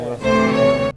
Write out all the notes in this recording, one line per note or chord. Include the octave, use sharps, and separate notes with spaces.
D2 C3 E3 A3 C5
C#5